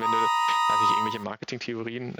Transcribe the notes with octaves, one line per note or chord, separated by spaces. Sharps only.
A#5 B5 D#6